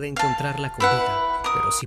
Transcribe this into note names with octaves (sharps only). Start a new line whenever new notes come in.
F5 A5
E4 B4 F#5
A#4 D#6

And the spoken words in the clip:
de encontrarla con vida, pero sí